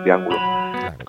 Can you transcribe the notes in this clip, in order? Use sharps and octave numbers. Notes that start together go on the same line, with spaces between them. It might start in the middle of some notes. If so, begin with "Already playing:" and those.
Already playing: F#3
F#3 B5
B3